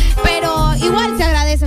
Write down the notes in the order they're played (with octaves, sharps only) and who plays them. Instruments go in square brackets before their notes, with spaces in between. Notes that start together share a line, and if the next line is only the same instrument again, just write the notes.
[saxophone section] F#3 C4 G#4
[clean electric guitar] D2 A#2 C#3
[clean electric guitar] A#3 [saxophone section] C4 G#4 A4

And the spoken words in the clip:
Pero igual se agradece,